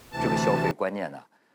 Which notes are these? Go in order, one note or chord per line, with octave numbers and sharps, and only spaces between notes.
D2 C3 E3 A5